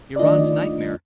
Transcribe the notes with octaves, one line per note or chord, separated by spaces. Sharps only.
D5
D#3 A3 D4 F4 D#5